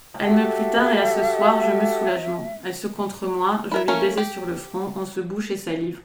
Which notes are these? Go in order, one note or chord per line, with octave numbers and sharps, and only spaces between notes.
F#4 G4 A4 E5
E4 A#4 E5
A3 A#3 C#4 A#4
G4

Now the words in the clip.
Elle me plus tard et à ce soir, je me soulagement. Elle se contre moi, je lui baisais sur le front, on se bouche et salive.